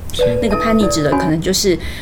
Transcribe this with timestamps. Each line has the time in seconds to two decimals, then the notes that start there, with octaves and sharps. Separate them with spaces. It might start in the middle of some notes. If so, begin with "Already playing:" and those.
0.19 B4 D5 A5
0.51 E4 A4 E5 A5
0.81 E4 A4 D5
1.12 C#4 F#4 C#5 G#5 B5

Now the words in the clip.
是那个叛逆指的可能就是，